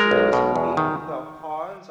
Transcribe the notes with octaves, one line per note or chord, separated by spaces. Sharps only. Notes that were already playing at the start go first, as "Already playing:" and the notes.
Already playing: G#3 A#4
B1
B2
E2
D#3